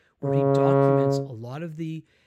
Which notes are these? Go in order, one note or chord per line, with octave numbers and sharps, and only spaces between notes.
C#3